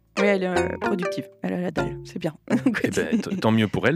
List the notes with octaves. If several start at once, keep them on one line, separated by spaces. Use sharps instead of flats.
A#4 C5 D5 D#5
F2 F3 F#4 A#5 C#7 D#7
G#3 A#3 F4
G4 D5
A1 C#3 F4 A5
C3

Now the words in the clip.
Oui, elle est euh, productive, elle a la dalle, c'est bien. Eh ben, tant mieux pour elle.